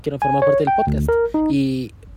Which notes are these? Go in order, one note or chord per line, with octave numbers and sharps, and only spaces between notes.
G#5
C#5
G5
D2
A#4
D#4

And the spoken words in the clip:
quiero formar parte del podcast. Y